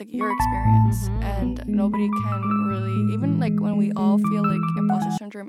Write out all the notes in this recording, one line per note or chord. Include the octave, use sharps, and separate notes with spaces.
B3
C#6
B5
A1 A5
A2
A1
A1
B3
G#3
G#3 B5
D6
A2
E6
G#3 D6
E6
A2
G#3
E3
G#3
G#3
G#3
E3 D6
E6
E3
D6
G#3
F#5
E3 G#5